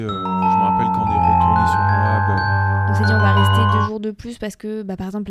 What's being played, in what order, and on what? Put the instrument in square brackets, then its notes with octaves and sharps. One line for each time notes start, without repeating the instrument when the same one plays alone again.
[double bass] F#2 [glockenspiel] E6
[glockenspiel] A#5
A5
[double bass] F2 [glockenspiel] G#5
[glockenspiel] A5
C6
F#6
[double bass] G2 [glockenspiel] G6
[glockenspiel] G#6
G6
[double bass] G2 [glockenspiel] G6
[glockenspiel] F#6
C6
B5
C6
C#6